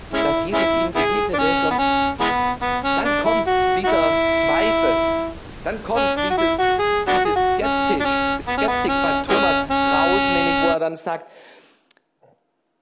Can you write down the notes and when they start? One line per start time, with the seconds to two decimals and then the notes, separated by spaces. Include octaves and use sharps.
0.13 G#3 C#4 E4
0.54 G#3 C#4 E4
0.96 B3 E4 G#4
1.34 D4
1.38 C#4
1.71 B3
1.79 C#4
2.20 E3 G#3 B3
2.62 B3
2.84 C#4
3.05 D4
3.25 E4
3.47 F#4
3.84 F#4
3.88 E4
5.97 C#4
6.17 D4
6.30 F#4
6.38 E4
6.59 F#4
6.79 G#4
7.08 B3 D4 F#4
7.25 G#4
7.36 F#4
7.63 C#4
8.00 D4
8.04 C#4
8.47 B3
8.57 C#4
8.68 B3
8.89 C#4
9.30 E3 G#3 C#4
9.71 C#4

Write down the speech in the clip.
dass Jesus ihnen begegnet ist und dann kommt dieser Zweifel, dann kommt dieses, diese Skeptisch, Skeptik beim Thomas raus, nämlich wo er dann sagt,